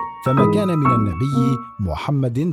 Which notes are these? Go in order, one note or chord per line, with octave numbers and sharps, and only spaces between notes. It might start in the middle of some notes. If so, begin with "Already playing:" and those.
Already playing: A#5 C#6
E6
G#2 E3 G#3 B5 D#6
B1 C#6 E6
B2 A#3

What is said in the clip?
فما كان من النبي محمد